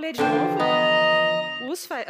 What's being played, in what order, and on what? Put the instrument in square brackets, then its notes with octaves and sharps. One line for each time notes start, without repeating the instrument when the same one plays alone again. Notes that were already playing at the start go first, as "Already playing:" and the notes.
[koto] D3 D4 C5 [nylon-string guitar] E3 F3 G5
[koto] B3 [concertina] D#5 [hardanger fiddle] A#5